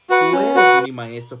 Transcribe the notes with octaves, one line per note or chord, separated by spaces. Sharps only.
F#4 B4 F#5
C#4
F#4 B4 F#5